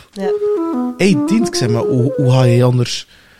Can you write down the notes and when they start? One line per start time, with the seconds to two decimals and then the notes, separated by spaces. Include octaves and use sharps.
0.22 G#4
0.40 G#4
0.57 E4
0.74 B3
1.09 D4
1.27 E4
1.40 F4
1.53 F4
1.66 G#4
1.79 G#4
1.97 A4
2.07 C5
2.14 B4
2.31 C5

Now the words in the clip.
Ja. Hij dient. Ik zeg, maar hoe, hoe ga je anders